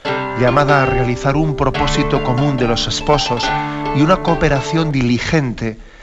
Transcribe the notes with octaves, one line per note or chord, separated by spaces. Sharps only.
C3 G3 D4 A4
F4
G4
D3 A3 D4 A4
A4
F5
F5
G5
A5
G5
A5
A5
D3 A3 D4 G5
A4
G4
A4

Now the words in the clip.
llamada a realizar un propósito común de los esposos y una cooperación diligente